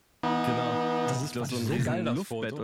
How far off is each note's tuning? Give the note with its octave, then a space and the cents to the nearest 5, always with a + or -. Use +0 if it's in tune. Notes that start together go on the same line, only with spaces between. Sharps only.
E3 -30 B3 -25 D#4 +10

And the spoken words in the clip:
Genau. Das ist so ein so geil, riesen Luftbett Foto.